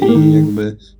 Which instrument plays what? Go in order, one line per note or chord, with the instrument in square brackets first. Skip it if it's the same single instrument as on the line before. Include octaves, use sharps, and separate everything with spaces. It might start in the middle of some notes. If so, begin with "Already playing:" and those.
[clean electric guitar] G4
A#3
D#3